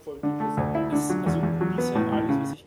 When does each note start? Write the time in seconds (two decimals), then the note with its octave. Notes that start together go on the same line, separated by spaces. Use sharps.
0.23 D3
0.40 A3
0.57 D2
0.75 E4
0.92 D3
1.10 F#3
1.26 E2
1.43 E2
1.61 F#3
1.78 B3
1.95 A2
2.12 A2
2.29 C#3